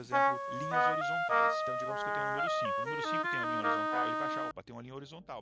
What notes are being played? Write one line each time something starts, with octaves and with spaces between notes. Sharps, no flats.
C#4 C#5
B3 D#5
F5
A#3 D#5
G#3
F5
D#5
C#5
A#4
D#4
F4
D#4
A#3 D#4
B3